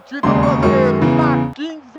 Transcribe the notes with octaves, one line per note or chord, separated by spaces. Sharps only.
E1 D#2 C#3 G#3 C6
C#6
F#2 D#3 G#3 C#6
E2 C#3 E3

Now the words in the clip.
título brasileiro. Está a 15